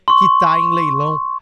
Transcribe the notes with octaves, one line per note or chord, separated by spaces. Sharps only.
C6 C#6